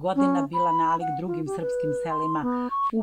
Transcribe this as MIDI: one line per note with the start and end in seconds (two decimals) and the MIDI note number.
0.16 0.45 61
0.53 0.95 83
1.01 1.19 78
1.27 1.42 65
1.46 1.57 67
1.62 2.07 71
2.10 2.37 84
2.42 2.70 59
2.70 2.87 85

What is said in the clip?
godina bila nalik drugim srpskim selima u